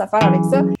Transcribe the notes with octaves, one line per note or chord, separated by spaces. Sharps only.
E3 F#3 C#4 G#4
F#3 C#4 G#4